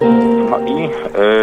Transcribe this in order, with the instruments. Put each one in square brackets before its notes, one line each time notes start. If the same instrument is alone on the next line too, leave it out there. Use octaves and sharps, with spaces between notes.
[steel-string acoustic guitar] D2 A#2 A#3 C4 G4 A#4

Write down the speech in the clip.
no i e,